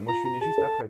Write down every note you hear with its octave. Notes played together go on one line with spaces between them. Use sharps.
F4 A#5
F#4 A#5
G#4 A5
A4